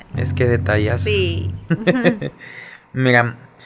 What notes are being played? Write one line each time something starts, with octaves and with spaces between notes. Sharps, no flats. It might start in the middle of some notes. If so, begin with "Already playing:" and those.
G#1 F#2 C#3 B3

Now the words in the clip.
Es que detallas. Sí. Mira,